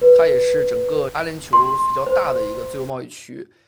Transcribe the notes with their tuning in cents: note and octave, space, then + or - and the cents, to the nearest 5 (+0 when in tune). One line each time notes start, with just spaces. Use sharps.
B4 +0
C6 +15
C5 -20